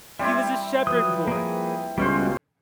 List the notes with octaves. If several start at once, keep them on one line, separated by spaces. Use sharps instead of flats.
G3 C4 E4 E5
F3 F#3 B4 D#6
A#3 G#4
C#2 B2 G3 C#4 F#4 C5